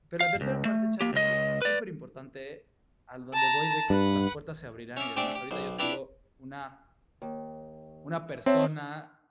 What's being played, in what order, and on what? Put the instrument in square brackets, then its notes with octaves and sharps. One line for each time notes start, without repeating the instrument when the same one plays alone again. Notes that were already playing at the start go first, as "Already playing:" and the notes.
[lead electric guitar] F5
C#2
A3
A#3 G4
C#2 D#5
B4 D5
[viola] A5 A#5
[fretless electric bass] G2 [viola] B4 F#5
[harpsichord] C#4 E5 F5 D6
A3 C4 D4 G4 C5 G#5
G4
B1 C5
D4 E4 F4 G4 B4 F5
[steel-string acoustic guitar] D#2
[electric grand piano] C4 [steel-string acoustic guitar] C#5 E5 A5